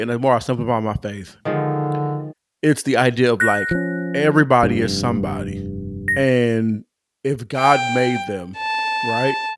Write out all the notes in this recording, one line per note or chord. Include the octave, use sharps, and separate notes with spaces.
D3 D#3 F3 G#3
F#6 A#6
F3 C#4
F1 G2
A#6
G5
A5